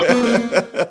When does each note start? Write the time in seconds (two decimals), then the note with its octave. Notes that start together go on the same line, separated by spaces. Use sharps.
0.09 B3
0.23 A#3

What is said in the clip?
Let them know.